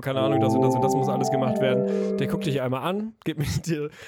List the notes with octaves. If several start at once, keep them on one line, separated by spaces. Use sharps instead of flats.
A2 E5
G5
C3 A5
A5
G3 G5
F#5
A3
E5
G3 D#5
B4
A4
G4
A4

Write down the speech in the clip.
keine Ahnung, das und das und das muss alles gemacht werden. Der guckt dich einmal an, geht mit dir